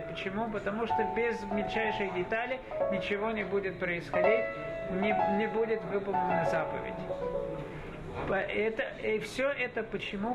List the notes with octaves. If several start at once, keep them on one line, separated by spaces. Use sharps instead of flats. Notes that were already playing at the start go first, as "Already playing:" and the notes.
Already playing: E5
F#5 A5
E5
F#5
G#5
F#5 A5
D#5
C#5 E5
D#5
C#5 E5
E5
F#5
E5 G#5
F#5 A5
E5 G#5
C#5 E5
C#5
B4
A4 C#5